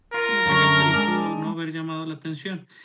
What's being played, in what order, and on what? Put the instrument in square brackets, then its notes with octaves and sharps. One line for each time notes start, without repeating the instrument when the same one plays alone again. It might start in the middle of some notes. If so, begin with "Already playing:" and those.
[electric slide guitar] F4 [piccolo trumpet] A#4
[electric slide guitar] F#2 D3 C#5
G#3 D4